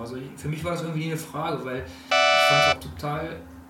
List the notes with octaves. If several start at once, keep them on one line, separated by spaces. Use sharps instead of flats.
D5 E5 F#5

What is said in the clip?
Also für mich war das irgendwie eine Frage, weil ich fand es auch total,